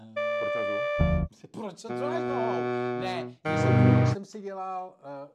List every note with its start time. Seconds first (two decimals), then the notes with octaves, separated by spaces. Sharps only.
0.17 D5
0.99 E1 D2 F3
1.89 B2
3.45 G2 B2 D#3